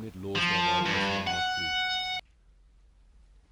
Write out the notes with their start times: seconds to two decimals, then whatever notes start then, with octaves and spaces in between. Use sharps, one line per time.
0.36 F3
0.86 G2
1.27 F#5